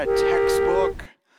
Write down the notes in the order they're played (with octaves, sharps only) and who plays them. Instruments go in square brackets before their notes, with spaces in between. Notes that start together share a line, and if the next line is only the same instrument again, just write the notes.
[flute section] G4 A#4 G5